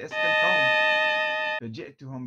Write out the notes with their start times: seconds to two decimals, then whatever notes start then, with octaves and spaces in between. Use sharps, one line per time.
0.14 D#5 A5